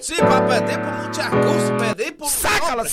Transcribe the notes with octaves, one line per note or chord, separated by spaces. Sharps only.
A2 F#3 B3 D4 A4
B2 G#3 D4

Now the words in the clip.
Sí, para pedir por muchas cosas, pedir por Sácala, nombres.